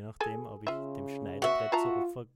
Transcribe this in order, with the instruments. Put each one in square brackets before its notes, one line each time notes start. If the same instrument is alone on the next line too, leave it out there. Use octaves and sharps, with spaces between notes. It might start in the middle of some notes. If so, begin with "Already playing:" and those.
[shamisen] G#4 A4 G#5
[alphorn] C#3 [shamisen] F4 E5
[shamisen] B3 [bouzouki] F#4 E5
[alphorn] F4 [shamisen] F5 A5 A#5